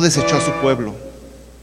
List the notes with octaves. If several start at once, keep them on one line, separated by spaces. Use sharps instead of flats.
E3 D5